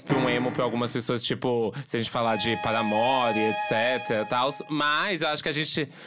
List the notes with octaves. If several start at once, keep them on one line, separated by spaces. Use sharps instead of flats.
G#1 D3
D#5 G#5